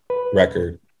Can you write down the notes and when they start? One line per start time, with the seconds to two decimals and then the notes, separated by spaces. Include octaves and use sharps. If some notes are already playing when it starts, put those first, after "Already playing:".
0.10 B4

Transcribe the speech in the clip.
record